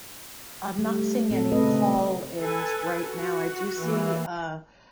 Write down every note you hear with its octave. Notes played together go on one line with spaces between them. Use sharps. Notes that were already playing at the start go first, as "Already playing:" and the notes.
G3 A3
A#2 C4 A4
C#3 A3 C4 A4 B4 D#5
A4 B4 G#5
F#4
E3 A#3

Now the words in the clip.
I'm not seeing any call-ins right now. I do see a